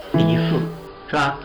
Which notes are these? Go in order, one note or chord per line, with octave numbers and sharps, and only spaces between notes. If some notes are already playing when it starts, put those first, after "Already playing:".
E3